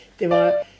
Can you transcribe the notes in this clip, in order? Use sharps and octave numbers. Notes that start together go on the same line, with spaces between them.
D5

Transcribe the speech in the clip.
det var